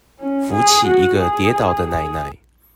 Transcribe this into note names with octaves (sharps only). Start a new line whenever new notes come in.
C#4
G#4
F#4
G#4
G#4